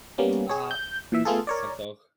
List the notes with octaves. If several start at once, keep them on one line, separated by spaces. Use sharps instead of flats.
G3 A#3 B3 C#4
G#4 C#5
G6
A#2 E3 E5
A3 B3 F4 G#4 A4
A#4 C#5 D5